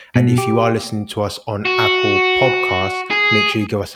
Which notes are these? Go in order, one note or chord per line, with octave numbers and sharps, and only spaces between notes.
B2
G4
F#4
G#4